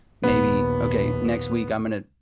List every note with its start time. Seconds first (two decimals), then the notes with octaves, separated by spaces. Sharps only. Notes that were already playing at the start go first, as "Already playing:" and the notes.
0.24 A#1 D#2 B3